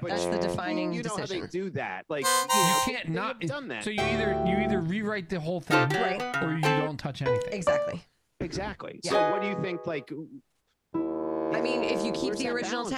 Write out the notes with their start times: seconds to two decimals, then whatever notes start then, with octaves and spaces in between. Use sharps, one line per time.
0.12 F2
0.66 D#4
2.24 B3 C5
2.50 C5 G5 A#5
3.98 D2 A2 F#4 G4 E5 G5
5.71 D#4 F4 G4 A4 C5
5.90 F#3 G4
6.20 B3
6.34 C#3
6.63 C4 A4 C5 G5
7.26 B4
7.67 D5
9.10 F#4 G#4 B4 D#5 G#5
10.94 D#2 E4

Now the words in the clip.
But That's you- the defining You, you know how they do that. Like you know, you can't they, they not have done that. So you either you either rewrite the whole thing Right. or you don't touch anything. Exactly. exactly. Yeah. So what do you think? Like, I mean, if you keep the original balancing?